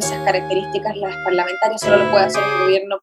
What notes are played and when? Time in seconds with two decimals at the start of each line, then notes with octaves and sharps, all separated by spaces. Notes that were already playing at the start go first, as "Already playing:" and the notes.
0.01 D#2 F4 C#5 G#5
1.05 F5
1.82 D2 G#2 B2 E4 E5
2.34 C#3 G#4 C5 D6 D#6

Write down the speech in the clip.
esas características las parlamentarias, solo lo puede hacer un gobierno